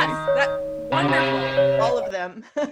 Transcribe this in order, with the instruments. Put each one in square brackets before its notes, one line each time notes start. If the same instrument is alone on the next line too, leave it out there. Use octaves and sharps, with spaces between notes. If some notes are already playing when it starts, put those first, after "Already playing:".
Already playing: [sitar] D#3
[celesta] C#5
[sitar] C3
C#3
C3
[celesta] C#5
D#5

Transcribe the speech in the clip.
Jenny? That wonderful. All of them.